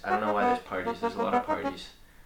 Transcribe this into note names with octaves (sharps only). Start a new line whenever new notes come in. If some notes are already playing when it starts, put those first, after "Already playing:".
F#4
D#4
B3
A#3
A#3
A#3
B3
D#4
C#4